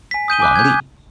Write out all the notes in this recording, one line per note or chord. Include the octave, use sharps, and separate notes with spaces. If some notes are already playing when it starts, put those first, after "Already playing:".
G#5 B6
D#6 G6 D#7 G7
G#5 D6 F#6
G6 G#6